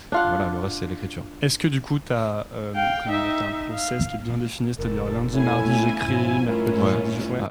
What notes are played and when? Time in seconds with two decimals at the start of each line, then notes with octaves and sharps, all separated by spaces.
0.12 D4 F4 F#5
2.75 F5 G5
3.10 D#4 E5
3.72 F5
4.79 F1 A4 A#4
5.33 A2 C#4 E4 G#5
5.65 A3 B3
6.08 G#2 F3
6.47 G2 A3 C#4 E4 F4 A#4